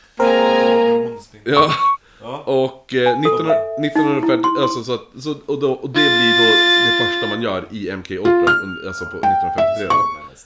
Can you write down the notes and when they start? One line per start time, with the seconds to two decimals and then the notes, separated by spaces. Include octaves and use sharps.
0.20 G#3 A#3 C4 A#4 G#5 A#5
1.57 C#6
3.06 G#5
3.25 A4
3.50 E5
3.95 D#4
4.23 E4
4.44 C6
4.63 C6
5.95 F4 A6
8.25 F4
8.47 F6
9.23 G5
9.58 E5
9.90 C#6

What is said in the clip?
Drogberoende spindlar. Ja. Ja. Och eh, 19, bara- 1940, alltså så, att, så och, då, och det blir då det första man gör i MK Ultra, alltså på 1953 då.